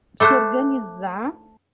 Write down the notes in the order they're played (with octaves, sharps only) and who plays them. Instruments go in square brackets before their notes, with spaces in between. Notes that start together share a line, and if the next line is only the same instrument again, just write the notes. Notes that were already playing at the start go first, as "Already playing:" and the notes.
[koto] A3 C5 [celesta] D6 F#6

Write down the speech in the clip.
se organizar